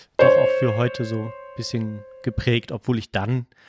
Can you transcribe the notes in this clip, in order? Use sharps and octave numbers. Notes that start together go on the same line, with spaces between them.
C5 C#5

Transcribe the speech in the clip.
doch auch für heute so bisschen geprägt, obwohl ich dann